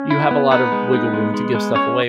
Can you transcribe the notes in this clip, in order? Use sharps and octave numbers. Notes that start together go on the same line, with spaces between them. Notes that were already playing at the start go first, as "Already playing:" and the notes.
Already playing: C#4
E4
B3
B3 D#4 B4
G#3
D#4
G#3
G#3
G#3
G#3 C#4 C#5